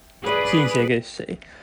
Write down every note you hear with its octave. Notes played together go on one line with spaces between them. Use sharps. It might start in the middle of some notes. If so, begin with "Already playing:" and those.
G#4 B4 D5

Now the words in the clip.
信写给谁。